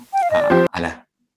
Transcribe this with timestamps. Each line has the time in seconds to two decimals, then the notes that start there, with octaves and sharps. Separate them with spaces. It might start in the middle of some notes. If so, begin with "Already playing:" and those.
0.13 G5
0.22 F5
0.31 D#5
0.41 D5
0.50 F3 C4 G4 C5